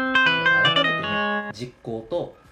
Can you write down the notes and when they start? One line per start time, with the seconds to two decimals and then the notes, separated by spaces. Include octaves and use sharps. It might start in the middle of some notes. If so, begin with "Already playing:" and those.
Already playing: C4
0.15 C5
0.26 E3 B4
0.46 C5
0.65 E3 D5
0.76 D5
0.84 D#5
1.03 G#3 C#5